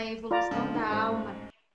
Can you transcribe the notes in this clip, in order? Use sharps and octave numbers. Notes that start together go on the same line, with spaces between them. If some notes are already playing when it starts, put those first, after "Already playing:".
F4 D5 A#5
C#2 D3 F3
D#3
A1 G#2 C5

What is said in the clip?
é a evolução da alma